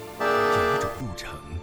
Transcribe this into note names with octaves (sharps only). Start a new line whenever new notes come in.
A#3 D4 G#4 E5 G5 A5